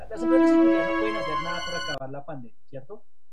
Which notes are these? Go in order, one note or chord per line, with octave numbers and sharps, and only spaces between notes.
E4
C#5
C6
F#6